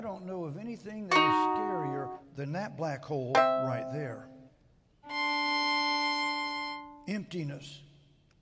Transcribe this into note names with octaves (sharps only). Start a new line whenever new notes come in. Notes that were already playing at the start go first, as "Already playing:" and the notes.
D#4 F#4
C4 E5
D4 C6